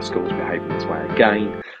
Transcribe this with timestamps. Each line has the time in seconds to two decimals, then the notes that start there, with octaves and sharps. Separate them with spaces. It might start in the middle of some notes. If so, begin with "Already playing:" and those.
Already playing: G2 F3 A3 A4
0.11 G4
0.26 G4
0.30 G2 F3 A3 A4
0.70 G2 F3 A3 A4
1.09 G2 F3 A3 A4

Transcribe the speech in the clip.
school's behaving this way again.